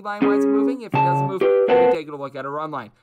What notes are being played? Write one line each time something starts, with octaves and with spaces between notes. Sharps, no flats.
C#4 G#4
C#3 A5
G4 B4
A#3 C4 B4 C5 F#5 A5